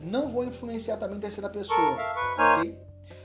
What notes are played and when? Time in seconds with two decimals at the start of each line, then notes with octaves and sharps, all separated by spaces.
1.70 A4 A#4 C#6
1.97 E5 F5
2.16 B4 C#6
2.38 A#3 D#4 C5 C#5 G#5 F6